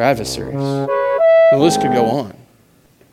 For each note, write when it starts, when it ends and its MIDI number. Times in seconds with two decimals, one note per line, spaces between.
0.13 0.49 36
0.52 0.86 49
0.87 1.16 68
0.87 1.16 71
0.87 1.16 73
1.19 1.52 76
1.60 2.10 32
1.60 2.10 45
1.60 2.10 68
1.60 2.10 79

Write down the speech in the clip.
adversaries. The list could go on.